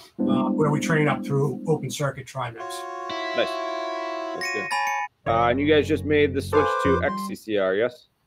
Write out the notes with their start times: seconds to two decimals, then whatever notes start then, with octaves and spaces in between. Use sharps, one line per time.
0.19 G3 G#3 B3 D4 E4 C5
2.59 F4 F#4 C#5
3.10 E4
4.41 A#6 C#7 D#7
4.71 C#5 G#5 A5 B5 A6
4.87 C#7
5.26 F#1 F#2 C#3 C#5 A#6
6.53 A4 B4 C5 F5 G#5 D6
6.85 F2 D#3 F3
7.08 G3 C6